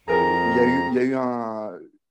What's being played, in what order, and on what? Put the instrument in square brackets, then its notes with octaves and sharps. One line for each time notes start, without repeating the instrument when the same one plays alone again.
[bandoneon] F2 A#5 [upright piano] G#4 A#4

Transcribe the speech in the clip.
Mhm. Il, y a eu, il y a eu un,